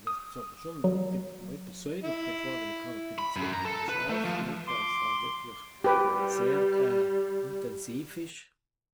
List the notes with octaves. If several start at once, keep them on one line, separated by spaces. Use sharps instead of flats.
D#6
F#3
E4
B5
F#2
A#5
A4
B4
A3
F3
C6 D6
G3 G4 B4